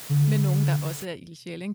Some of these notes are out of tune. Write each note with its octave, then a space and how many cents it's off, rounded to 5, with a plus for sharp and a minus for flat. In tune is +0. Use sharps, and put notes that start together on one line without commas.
D3 -35